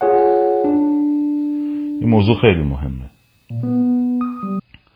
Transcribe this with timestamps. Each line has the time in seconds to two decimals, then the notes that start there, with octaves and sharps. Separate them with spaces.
0.01 F4 G#4 C#5 F#5
0.64 D4
3.50 A#2
3.63 B3
4.21 D#6
4.43 G3